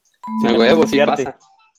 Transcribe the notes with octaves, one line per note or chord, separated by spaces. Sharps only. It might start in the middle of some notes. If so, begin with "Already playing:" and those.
A3 B5